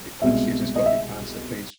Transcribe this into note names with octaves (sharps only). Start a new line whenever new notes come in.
C2 B2 G#3 E5
D#5
E5